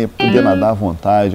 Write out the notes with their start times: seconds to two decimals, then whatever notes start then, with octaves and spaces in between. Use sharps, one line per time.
0.20 G4
0.28 G3
0.36 C#4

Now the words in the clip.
Ia poder nadar à vontade.